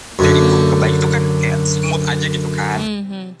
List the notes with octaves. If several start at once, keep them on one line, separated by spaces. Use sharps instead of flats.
F#2 D3